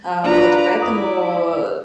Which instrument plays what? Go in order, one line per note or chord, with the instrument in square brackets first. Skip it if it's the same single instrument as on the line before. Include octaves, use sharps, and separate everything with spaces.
[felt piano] D4 F4 [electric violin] B4 A#5 [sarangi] D5
[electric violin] E4 [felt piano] D#6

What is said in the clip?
А, вот, и поэтому